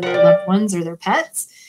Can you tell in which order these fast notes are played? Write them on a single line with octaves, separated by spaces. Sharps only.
F#5 A#4 G5 D5